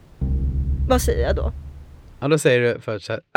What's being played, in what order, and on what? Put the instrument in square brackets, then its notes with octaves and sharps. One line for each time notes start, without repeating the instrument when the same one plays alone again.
[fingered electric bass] D1 C2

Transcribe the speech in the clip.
Vad säger jag då? Ja, då säger du först så här.